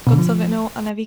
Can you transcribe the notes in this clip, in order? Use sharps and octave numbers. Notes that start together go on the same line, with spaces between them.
B2
D3
F3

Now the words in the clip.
kocovinou a neví,